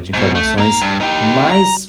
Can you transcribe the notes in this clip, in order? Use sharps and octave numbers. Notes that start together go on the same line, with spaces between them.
G#2 B2
A3
A#3 A#5
G2
D#4 G4
A#5